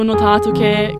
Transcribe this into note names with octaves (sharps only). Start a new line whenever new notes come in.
F2 G#4
D3 F3 C4